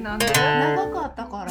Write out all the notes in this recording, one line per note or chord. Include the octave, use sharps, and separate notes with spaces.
A#3
C#3
D3